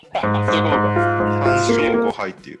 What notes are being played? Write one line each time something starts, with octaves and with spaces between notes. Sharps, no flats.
G#2
G#2
G#2
F4
G#2
F4
A#3
A#3